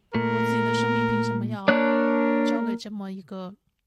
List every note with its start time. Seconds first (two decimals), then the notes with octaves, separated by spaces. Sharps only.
0.14 A#2 A3 A#4
1.68 A#3 D4 A#4 C#5 D5 F#6